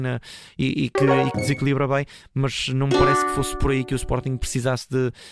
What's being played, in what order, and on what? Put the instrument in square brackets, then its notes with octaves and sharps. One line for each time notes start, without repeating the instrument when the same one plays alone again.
[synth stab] G4 C#5
A#4 C#5 F#5
G1 G#2 C3 C#7
[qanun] D4 F#4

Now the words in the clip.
na, e, e, que, e que desequilibra bem, mas não me parece que fosse por aí que o Sporting precisasse de,